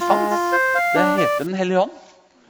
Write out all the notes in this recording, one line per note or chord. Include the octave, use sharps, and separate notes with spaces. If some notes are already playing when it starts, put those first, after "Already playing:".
Already playing: F4
G#3
F4
C5
F5
D4
D5